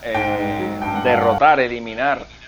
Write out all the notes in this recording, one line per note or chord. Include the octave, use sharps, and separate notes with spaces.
G#2 G5
G#2
F#3
G2 G5
F#5
G2 F5
F#5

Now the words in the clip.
eh, derrotar, eliminar